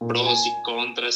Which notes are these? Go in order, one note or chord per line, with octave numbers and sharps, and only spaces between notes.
A#2
G#5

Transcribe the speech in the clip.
pros y contras?